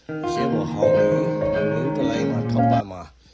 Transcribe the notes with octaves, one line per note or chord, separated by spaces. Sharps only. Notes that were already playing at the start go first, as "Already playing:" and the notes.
D#3
F4
A#3
D#3
D#3
D#4 C5
G#3
D#3
D#3
D#4 C#5
G#3
D#3
D#3
C#4
G#3
A#2
A#2
C#4 F5